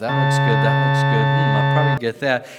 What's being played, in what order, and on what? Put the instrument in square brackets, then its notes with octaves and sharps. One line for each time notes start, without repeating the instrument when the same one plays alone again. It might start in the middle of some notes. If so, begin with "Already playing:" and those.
[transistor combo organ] C#3 A5